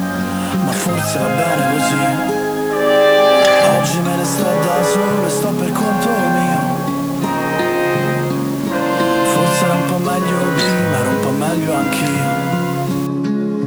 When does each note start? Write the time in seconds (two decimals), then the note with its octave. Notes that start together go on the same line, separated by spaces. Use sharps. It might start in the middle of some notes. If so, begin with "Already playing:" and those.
Already playing: F4 C5 D#5 G5
1.19 F4 C5 F5
2.69 C4 G4 D5
4.20 G3 D4 G#4 B4 D5
5.69 D4 F4 C5 G5
7.20 C4 D#4 G#4 C5 D#5
8.70 D4 F4 C5
10.21 C4 D#4 B4
11.71 F4 B4 F5